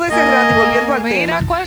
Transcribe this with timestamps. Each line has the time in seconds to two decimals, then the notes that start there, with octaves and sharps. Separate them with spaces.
0.11 A#3 D#5 G#5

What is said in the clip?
de Serrat y volviendo al Mira, tema, ¿cuál-